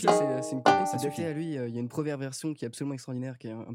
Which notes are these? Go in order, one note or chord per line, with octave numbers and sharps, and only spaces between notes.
D#3 G#4
D4 G4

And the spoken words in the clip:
ça c'est c'est une compo qui suffit. à lui. Euh, Il y a une première version qui est absolument extraordinaire, qui est un, un